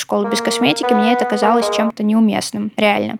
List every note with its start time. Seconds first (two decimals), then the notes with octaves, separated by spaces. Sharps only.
0.24 A#3
0.83 B3
1.42 A#3
1.62 G#3